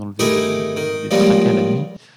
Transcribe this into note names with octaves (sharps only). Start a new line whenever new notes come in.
D#3 A3 D#4 E4 G4 G#4
D#3
C#2 G2 C#3 F3 G3 A#3